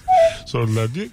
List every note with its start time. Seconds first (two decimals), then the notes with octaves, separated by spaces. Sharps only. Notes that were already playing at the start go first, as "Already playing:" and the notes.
0.08 F#5
0.17 E5